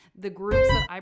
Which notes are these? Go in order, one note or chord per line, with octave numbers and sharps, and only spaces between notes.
F2 C5
C#3 B5